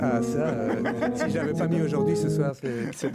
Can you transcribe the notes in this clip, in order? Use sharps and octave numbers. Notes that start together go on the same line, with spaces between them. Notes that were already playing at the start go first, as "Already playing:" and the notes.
Already playing: B2
A#3
B2
A#3
A#3
B3
G#2
E3
G#3
G#2 G#4
D#3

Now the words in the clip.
Ah, ça, euh, si je l'avais pas mis aujourd'hui, ce soir, c'est.